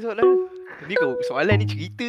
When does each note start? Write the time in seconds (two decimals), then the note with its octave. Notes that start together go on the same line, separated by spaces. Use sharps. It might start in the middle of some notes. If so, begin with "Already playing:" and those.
0.22 F#4
0.96 B4
1.51 G#2